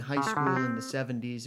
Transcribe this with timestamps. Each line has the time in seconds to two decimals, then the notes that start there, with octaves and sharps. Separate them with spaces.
0.17 C#3
0.27 A3
0.37 D3
0.47 F#3
0.56 C4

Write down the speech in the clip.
high school in the 70s